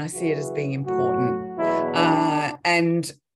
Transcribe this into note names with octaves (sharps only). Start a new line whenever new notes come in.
F#2 C#3 E3 F#4
A2 F#3 F#4
E2 B2 F#3 E4
D4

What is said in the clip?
I see it as being important, uh, and